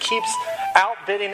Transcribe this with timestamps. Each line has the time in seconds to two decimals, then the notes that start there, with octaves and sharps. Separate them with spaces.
0.08 B5
0.20 A5
0.33 B5
0.46 E5
0.58 G5